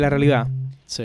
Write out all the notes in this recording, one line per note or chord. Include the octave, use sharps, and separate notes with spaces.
F#3
A3
C3